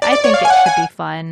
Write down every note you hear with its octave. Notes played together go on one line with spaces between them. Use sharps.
D5
D5
C#5
F5
G#5
F#5
G#5